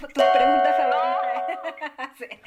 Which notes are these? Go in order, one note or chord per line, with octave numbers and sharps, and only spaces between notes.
C#5 E5 F#5 C#6